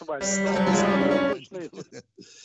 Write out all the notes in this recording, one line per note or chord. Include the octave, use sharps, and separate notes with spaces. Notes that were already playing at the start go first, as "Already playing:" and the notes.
G3
G3
F#3
F3
G#3
G3
C#4
D4
C#4